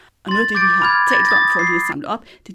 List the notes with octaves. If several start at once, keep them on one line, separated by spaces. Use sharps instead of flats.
C6 A6
D6 G6 A6 D7
B5 F6 G#6
A6 A#6
D#6 A6
C7